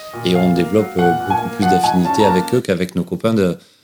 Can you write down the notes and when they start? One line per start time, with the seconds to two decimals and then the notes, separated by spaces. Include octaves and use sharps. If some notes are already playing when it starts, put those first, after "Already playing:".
Already playing: D#5
0.13 A#2
0.35 A#2 F5
0.56 A#3
0.77 F#3
0.99 A#2 F#5
1.20 A#2
1.30 G#5
1.41 A#3
1.62 F3 F#5
1.83 G#2 G#5
2.04 C#4 A5
2.20 A#5
2.26 A#3 A5